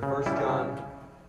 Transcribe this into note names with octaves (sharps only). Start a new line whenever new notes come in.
C#3
G3 C#4 E4
C#3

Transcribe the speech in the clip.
1 John